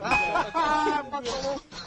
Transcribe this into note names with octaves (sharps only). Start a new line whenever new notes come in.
G#5 D#7